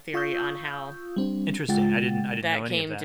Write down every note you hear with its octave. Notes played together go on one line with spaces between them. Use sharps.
F4 F5 C#6 D#6 E6 G6
G3 C4 D4
C#3 G#3 F4 F#5 G5 A6